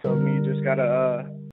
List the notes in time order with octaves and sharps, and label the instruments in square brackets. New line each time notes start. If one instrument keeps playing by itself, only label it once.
[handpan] D3 G3 A#4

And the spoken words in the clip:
So me just gotta uh,